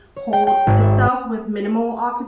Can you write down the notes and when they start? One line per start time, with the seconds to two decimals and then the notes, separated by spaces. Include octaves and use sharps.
0.16 C#5
0.33 G5
0.47 G5
0.67 G#1
0.80 E5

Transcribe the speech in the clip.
hold itself with minimal